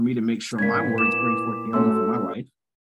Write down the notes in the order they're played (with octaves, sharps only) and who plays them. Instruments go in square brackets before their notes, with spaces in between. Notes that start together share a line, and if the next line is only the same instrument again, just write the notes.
[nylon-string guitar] C#3 G3 A#3 [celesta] G#6 B6
[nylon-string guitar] A#2 B3
[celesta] E4 D6 E7
[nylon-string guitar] A3 C#4 F#4 [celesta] C6 E6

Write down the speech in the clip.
me to make sure my words bring forth healing for my wife.